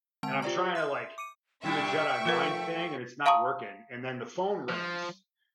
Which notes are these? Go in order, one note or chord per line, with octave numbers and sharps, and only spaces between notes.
D3 G#3 C4 F#5 A5 D7
F4 G4 C5 D5 G5 A#5
E5 C6 D#6 G6
D6 C#7 D#7
A#2 G3 D4 E5 G5 C#6
F3 A3 F4 A#4 B4
F5 A5 A#5 C#6 D#6
F3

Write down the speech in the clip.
And I'm trying to like do the Jedi mind thing and it's not working. And then the phone rings